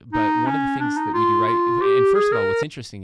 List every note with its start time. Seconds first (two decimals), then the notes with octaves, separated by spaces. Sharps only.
0.13 D#4
0.46 C#4
0.80 D4
0.97 D#4
1.14 F4
1.48 F4
1.81 G4
2.15 G#4
2.32 A#4